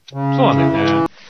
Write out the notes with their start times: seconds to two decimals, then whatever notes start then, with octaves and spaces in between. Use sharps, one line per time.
0.13 C#3
0.55 E3